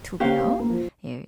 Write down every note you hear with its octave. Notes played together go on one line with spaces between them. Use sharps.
A#3 C#4 G4 C5 F5
A#3
A#3
F3